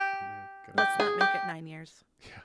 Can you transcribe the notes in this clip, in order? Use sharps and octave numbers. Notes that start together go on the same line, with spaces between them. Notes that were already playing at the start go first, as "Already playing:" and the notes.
Already playing: G4
G4
G#4
G4